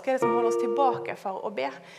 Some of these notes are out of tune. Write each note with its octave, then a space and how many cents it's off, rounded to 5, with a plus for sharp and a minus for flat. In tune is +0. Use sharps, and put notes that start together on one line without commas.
F4 +0 A#4 +0 D6 +10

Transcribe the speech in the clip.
Hva er det som holder oss tilbake for å be?